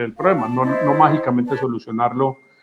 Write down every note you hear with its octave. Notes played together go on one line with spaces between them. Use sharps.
F#4 A#4 F5
D5 A5
E4 C5 D5 D#5
B4 C#5 D5 A5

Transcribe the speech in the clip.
del problema, no, no mágicamente solucionarlo